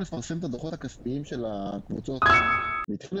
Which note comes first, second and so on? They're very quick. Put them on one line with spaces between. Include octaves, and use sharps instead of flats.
D#6 G#6 E6 C#7